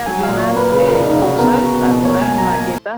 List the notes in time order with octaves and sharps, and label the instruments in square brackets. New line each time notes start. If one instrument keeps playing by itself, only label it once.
[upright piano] F#3 [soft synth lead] G#5
[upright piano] A#2 [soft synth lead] F5
[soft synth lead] C#5
[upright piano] A#3
[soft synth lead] B4
[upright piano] C#3 [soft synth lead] B4
[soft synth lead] A#4
[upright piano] F1
[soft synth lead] D#4
[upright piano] C#3
[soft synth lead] F#4
[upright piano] B3 [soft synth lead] A#4
[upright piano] F#4
B2
[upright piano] A#3 [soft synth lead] C#5
[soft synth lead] G#5
[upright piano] F#3
[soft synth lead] A#5
[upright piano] A#3
[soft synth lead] G#5